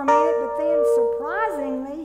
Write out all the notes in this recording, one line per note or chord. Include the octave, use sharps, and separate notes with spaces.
A#4 D5